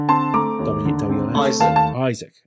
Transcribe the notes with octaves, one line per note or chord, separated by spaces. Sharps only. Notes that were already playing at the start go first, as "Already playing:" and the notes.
Already playing: D3
C4 A5 C6
A3 A#5 D6
D#2
D3
C4
A3
D#2 F5 A5
A5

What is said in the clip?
W WLF? Isaac. Isaac.